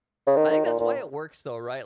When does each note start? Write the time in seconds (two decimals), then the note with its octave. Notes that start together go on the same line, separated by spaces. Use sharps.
0.27 C#3
0.37 D#3
0.51 D#3
0.65 A#2
0.79 A#2